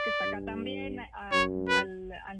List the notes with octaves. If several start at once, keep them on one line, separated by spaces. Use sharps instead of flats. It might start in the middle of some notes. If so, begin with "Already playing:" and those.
Already playing: D5
G2
F#2 C#5
B4